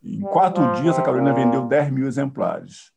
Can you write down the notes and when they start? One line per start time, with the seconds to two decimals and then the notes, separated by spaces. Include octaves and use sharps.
0.23 G3
0.53 F3
0.84 C3
1.14 A#2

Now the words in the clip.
Em quatro dias, a Carolina vendeu 10 mil exemplares.